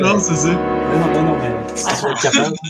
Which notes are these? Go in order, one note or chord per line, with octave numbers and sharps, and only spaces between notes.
D2 D3 D#3 F#3 B3